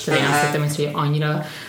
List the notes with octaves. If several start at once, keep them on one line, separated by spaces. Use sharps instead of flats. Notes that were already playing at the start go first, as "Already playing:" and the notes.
D#3
G#2
F#2
D3